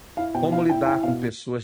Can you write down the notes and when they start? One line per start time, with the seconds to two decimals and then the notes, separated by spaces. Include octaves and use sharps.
0.17 E4 F5
0.34 B2 G5
0.52 E4 F5
0.69 E4 G5
0.87 E4 G5
1.03 B2 F5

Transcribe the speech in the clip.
Como lidar com pessoas